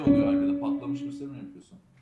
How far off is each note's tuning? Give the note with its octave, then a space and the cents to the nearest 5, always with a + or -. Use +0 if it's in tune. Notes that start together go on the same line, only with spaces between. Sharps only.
C#4 +35